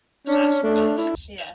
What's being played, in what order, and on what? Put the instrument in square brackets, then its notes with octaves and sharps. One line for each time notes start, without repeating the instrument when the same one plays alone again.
[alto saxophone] C#4 [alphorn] D4
[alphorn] A3 [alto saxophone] D4
[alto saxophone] E4